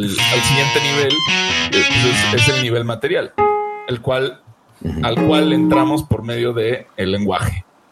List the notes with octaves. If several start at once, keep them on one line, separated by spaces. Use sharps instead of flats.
A#2
C6
F#3
E2
C#4
C#3
G#2
D4
G#4
F3 D#4 G#4 C#5
B5